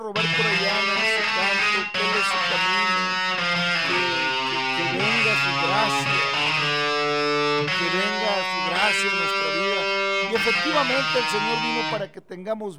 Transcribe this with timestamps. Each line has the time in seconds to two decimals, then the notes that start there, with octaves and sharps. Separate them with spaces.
0.16 E3
0.34 E3
0.52 F3
0.69 G3
0.96 A3
1.16 G#3
1.24 A3
1.42 G3
1.59 G#3
1.95 F#3
2.12 G3
2.30 F#3
2.41 F3
2.51 F#3
3.38 F3
3.56 F3
3.75 E3
3.84 C#3
3.92 C3
5.00 C#3
5.08 D3
5.16 C#3
6.07 C#3
6.34 D3
6.45 D#3
6.57 D3
7.68 F#3
8.76 G3
10.36 G3
10.55 F3
10.73 E3
10.91 D#3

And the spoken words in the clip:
Roberto Rayana en su canto que Él es su camino, que, que venga su gracia, que venga su gracia a nuestra vida. Y efectivamente el Señor vino para que tengamos